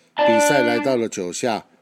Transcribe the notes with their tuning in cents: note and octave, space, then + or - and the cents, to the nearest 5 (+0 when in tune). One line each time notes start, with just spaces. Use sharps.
D4 +0 A5 +0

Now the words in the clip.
比赛来到了九下。